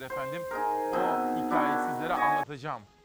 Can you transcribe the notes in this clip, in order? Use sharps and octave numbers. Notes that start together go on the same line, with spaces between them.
C5
D#4 G#4 A#4
B2 D#3 C4 D#4
D4 E4 F#4 B4
D#3
C#5 D#5 G#5 A5